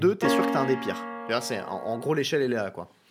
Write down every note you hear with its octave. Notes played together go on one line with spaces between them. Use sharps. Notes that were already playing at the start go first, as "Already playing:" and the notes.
A#3 C#4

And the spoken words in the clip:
52, t'es sûr que t'es un des pires. Tu vois, en, en gros, l'échelle, elle est là, quoi.